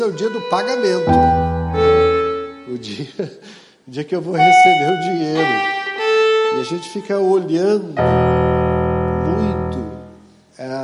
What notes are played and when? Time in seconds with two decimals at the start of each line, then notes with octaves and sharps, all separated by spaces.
0.17 B4
1.07 E2 G5
1.72 C#4 A4
4.39 F#5
5.35 G4
5.98 A4
7.97 E1 D#5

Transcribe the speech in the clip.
é o dia do pagamento. Né? O, dia, o dia que eu vou receber o dinheiro. E a gente fica olhando muito é,